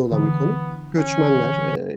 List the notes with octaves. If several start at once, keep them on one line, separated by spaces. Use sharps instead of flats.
D3 E3 B3
C#4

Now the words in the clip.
olan bir konu. Göçmenler, e,